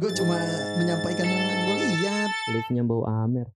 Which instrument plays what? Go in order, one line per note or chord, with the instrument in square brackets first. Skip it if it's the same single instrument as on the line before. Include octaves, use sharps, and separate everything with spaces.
[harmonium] G#2 [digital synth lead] A6
[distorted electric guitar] A4